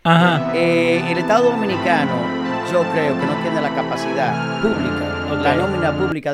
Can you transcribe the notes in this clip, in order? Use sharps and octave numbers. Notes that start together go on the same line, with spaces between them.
C3 E3 B3 E5
A5
G#2 F3 A3 C4 B5
A5
A5
C3 E3 A3 B5
G#5
F6
F2 D3 G#3 D4 F6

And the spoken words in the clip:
Ajá. Eh, el Estado Dominicano, yo creo que no tiene la capacidad pública. Okay. La nómina pública